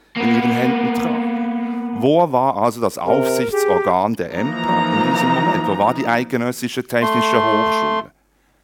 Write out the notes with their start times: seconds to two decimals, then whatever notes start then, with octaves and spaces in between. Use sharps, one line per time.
0.17 A#3 B3
3.06 C3 A#4
3.52 G4 G#4
4.31 E3 F3 A#3 D#4 A#5
7.02 A3 C6